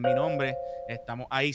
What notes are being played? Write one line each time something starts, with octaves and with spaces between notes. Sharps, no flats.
C5 C#5 F5